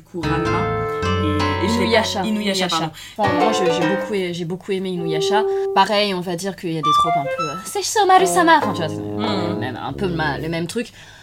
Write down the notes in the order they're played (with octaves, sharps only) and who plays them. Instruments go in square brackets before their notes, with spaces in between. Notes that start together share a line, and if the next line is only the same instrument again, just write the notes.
[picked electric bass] C#2 [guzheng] D#3 [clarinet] A4
[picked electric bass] A1 E2 [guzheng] C5 F5
[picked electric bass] F#2 G3 [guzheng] C5 D5
[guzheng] F#3 C4 B4
[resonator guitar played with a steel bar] C#4 D4 B4 D#5
F4 A4 B4 C5 F#5
D4 B4
G3 D#4 C5
[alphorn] G4
[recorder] D6
F5
C5
E6
[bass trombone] F3 [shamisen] F#3 C4 F5
[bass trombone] G#2 [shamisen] C#4 D#4 C5
[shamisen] E3 E4
[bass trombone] C#2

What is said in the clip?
coup Ranma. Et, Inuyasha. pas- Inuyasha, moi, j'ai beaucoup, j'ai beaucoup aimé Inuyasha. Pareil, on va dire qu'il y a des tropes un peu. euh, C'est Somaru-sama Enfin, tu vois, Mhm. même, un peu le, même truc.